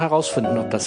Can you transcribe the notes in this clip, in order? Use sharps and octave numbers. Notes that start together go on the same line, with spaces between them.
C#5
E5
G#2 F#3 B3 C#5 F#5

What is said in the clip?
herausfinden, ob das